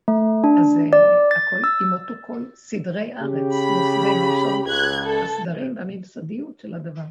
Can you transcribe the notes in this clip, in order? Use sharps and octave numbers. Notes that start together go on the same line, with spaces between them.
A3
D4
D5
A6
E6
C#3 G4
B5
C#2 F#6 G#6
A4